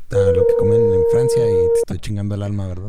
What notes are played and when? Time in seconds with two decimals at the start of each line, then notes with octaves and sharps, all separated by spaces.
0.14 B4
0.25 B4
0.34 A#4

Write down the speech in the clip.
lo que comen en Francia y te estoy chingando el alma, ¿verdad?